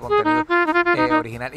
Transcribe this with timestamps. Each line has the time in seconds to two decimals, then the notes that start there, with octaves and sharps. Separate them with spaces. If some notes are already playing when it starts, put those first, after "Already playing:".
0.09 G#4
0.24 D#4
0.49 F4
0.67 D#4
0.73 F4
0.85 F4
0.97 D#4
1.09 D#4